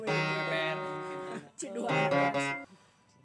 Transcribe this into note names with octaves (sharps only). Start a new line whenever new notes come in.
D#3 F#3
C3 D#3
C#3 F3
C#3